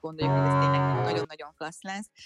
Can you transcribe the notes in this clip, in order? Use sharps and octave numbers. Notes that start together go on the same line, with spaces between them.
F#2 C#3
G#2 B2